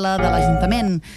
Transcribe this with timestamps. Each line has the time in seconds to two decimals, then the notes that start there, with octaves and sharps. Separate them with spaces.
0.18 A1 A#3 F4 G#4 C#5 F#5 F6 C#7